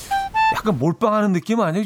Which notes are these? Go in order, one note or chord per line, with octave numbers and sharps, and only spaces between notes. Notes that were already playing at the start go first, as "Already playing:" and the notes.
G5
A5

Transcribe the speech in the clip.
약간 몰빵하는 느낌 아니에요?